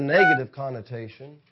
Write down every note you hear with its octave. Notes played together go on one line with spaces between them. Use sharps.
F#5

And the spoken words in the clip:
negative connotation